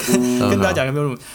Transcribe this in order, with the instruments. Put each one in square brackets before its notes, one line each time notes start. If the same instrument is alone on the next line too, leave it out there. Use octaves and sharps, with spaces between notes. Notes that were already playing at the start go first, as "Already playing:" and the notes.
[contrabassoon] B2